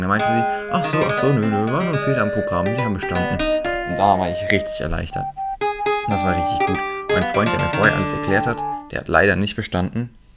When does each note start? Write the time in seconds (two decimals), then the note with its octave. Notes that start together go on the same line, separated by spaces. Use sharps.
0.18 G#3 G5
0.69 F5
0.84 D#3
0.92 F3 D#5
1.02 G3
1.09 G#3
1.17 B3 D5
1.42 C4
1.51 G5
1.67 G#3
1.80 G3 D#5
1.93 G#3
2.00 D5
2.66 G4
2.78 B4
3.03 G4
3.15 B3 D#5
3.25 D5
3.36 D#4 D#5
3.64 F4 D5
3.89 D#5
4.02 F5
4.15 D#5
5.12 G5
5.37 G5
5.61 G#4 G#5
5.79 G#5
5.86 G#4
6.03 G#5
6.11 D4 G5
6.60 G4
6.67 G#4
6.75 G4
7.09 G#4 D#5
7.21 B3 F5
7.34 G3 D#5
7.46 F3 C5
7.58 F3 D5
7.73 D#3
7.79 D5
7.83 D3 D#5
8.28 G#5
8.32 G5
8.57 G#5